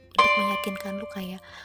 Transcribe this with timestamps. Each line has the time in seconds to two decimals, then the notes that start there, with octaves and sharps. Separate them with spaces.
0.19 D5 C6